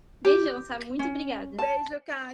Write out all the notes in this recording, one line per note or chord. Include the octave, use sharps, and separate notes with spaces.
G4
C#4
A5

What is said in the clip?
Beijão, sabe? Muito obrigada. Beijo, Cá.